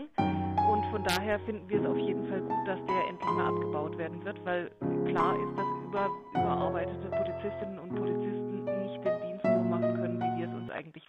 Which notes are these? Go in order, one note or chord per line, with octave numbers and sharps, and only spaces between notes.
F#2 D#3 F#3 G5
G#5
E2 C3 E3 G#3
A5
B5
B5
G#2 F3 G#3 C6
E2 C#3 F3 G#3
C6
B5
B5
F2 C3 F3 F#5
C#5
E5
B2 G#3
D5
D#5
A#2 F#3 E5
D#5
F#5